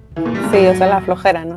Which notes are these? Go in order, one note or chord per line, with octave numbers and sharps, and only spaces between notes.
E3
A#2
G3
G#2
F#3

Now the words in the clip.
Sí, o sea, la flojera, ¿no?